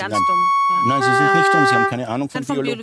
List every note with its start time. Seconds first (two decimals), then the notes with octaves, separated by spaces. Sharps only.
0.14 C#6
1.00 G4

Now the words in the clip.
ganz Nein. dumm. Ja. Nein, Sie sind Ja. nicht dumm. Sie haben keine Ahnung von, Nein, von Biologie.